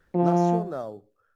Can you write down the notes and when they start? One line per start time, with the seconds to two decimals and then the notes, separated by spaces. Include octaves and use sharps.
0.15 F3